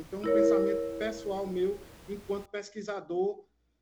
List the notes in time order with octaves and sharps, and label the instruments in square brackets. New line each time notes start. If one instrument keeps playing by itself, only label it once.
[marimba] E4 A#4 C#5